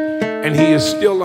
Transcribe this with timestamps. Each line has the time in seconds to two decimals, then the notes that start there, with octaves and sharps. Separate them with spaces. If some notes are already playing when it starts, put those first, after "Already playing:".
Already playing: D#4
0.22 A3
0.58 D#4